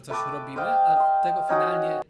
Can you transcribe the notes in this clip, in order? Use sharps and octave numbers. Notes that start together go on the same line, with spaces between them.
A3 B4 A5 D6
C5 D#5 F5 G5
D#5 C6
C#4 D#4 F#4 F#5